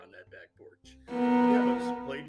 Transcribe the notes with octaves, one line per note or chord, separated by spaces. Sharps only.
B3 A#4